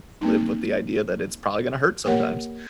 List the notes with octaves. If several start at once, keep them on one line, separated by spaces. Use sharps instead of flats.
A#3 C4 D#4
A#3 G4 A#4 C#5 F#5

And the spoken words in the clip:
live with the idea that it's probably going to hurt sometimes.